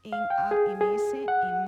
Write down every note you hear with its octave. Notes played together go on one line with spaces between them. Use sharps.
F5
G5
G#4
G#4
F#5